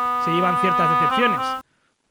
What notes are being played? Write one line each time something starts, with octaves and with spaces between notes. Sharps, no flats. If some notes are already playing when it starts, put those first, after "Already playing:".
Already playing: B3
C4
B3
C4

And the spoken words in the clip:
se llevan ciertas decepciones.